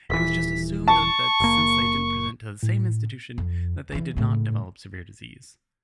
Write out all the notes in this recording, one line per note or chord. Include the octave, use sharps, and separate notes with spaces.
D#1 E3 B6
A5 C#6
F#1 A#3
A2
F2
E2 E3
A2 C#3